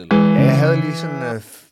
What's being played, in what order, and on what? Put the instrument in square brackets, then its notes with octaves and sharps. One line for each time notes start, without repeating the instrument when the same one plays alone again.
[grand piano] E3 [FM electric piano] G#3
[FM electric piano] C#3